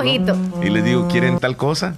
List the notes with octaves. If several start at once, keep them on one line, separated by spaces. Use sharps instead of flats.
F#3
F3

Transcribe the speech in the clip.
antojito. Y les digo, ¿quieren tal cosa?